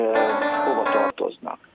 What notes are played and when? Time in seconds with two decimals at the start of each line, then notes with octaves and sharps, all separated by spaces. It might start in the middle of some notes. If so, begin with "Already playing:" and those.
0.15 B2 G3 B3 D4
0.29 C#4
0.42 D4
0.50 C#3 F#3 A3
0.85 D3 G3 B3 C#4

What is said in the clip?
hova tartoznak.